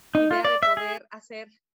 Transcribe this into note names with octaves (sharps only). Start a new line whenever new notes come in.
D#4
F4
D5
E5
G#4